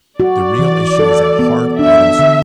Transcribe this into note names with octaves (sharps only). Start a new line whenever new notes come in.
F#4 D5
E3
A4
B3
D4 E5
D3